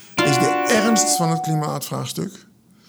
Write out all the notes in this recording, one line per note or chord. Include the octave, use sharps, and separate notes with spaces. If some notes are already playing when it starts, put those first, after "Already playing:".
D4 F4 F#4 F#5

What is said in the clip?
is de ernst van het klimaatvraagstuk...